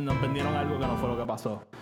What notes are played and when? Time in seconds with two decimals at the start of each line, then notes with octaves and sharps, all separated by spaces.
0.10 A#2 D3 F3 E4 C5 E5
0.39 F#2 B2 E3 F4 D5 G5
0.82 D#1 B1 A3 G4 B4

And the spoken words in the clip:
nos vendieron algo que no fue lo que pasó,